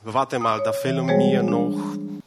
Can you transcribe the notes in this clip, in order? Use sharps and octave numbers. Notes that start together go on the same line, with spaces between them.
D#6
C#5
E3
G3 G#3 G#4 C5 C#5
D4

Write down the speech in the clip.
Warte mal, da fehlen mir noch,